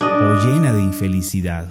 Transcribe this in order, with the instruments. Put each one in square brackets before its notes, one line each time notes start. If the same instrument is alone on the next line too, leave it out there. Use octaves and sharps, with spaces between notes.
[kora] D4 D#5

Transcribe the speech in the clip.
o llena de infelicidad.